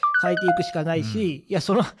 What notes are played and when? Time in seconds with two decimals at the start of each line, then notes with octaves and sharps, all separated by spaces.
0.03 D6
0.14 F#6
0.26 D#5
0.37 F#6
0.48 F5